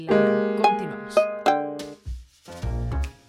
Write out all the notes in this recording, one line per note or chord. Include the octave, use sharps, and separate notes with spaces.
G#3 A#3 G4
G#5
D#5
D3 G5